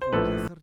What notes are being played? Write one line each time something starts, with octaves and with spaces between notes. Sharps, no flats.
C5
A#1 A2 F3 A4 B4